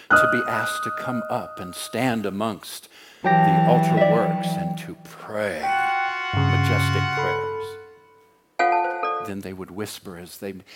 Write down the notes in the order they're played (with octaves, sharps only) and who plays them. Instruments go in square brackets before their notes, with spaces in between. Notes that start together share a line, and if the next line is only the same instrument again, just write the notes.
[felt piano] D#5 D#6 F6 F#6
[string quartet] E3 [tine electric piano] F#3 G5 A#6 [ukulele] G4 A5
[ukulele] D5 E5
[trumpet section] F4 F#4 F#5 [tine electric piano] G5
[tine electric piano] G2 C#3
A4 B5
[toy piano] F4 A4 C#5 F5 F#5 G#5
A5
C5
A4 D5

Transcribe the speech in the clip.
to be asked to come up and stand amongst the altar works and to pray majestic prayers. Then they would whisper as they